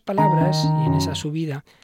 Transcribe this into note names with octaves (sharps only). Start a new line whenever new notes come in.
D#3 A#5
D#3
D#3
F#2